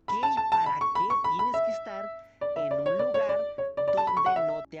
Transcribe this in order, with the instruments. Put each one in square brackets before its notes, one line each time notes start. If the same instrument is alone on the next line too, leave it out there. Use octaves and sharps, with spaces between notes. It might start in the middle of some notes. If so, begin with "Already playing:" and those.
[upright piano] B5
A5
A5
A5
B5
C#6
B5
C#6
B5
B5
E5
D5
E5
D5
C#5
D5
C#5
D5
C#5
D5
D5
A5
B5
C#6
F#5
E5